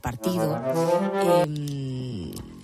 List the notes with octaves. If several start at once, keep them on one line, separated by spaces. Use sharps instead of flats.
A2
A2
A#2
C3
E3
F3
G3
G3
F3